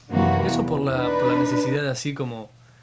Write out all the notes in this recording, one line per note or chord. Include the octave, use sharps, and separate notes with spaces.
F#2 C3 D#3 E3 A#3 F#4
E2
D4 D#4 B4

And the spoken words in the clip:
Eso por la, por la necesidad así como